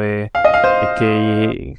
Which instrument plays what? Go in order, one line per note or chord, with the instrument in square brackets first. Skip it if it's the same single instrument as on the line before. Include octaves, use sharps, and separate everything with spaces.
[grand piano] F5
D#5
F5
C5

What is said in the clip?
e, e che,